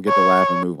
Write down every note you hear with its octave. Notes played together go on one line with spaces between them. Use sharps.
C#5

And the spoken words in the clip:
get to laugh and move